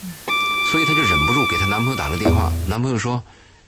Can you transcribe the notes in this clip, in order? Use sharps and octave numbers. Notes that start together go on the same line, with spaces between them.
D6
E2